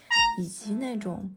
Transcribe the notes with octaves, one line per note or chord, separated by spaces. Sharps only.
A#5